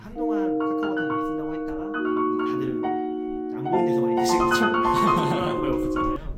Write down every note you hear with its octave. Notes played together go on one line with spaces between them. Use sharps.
D#4 A#4 F5
C#6 F6
F6
F#6
C#6 F6
A#3 D#4 F#4 D#6 F#6
C#6 F6
C#6 F6
C#6 F6
F#5 A#5
F#5
A#3 F4 A4 C5 F5 A5
F#5 A#5
A5 C6
C6 D#6
D#6 F#6
D#6 F#6
C#6 F6
A5 C6
A#5 C#6
C6 D#6
D#4 F#4 C5
C#6 F6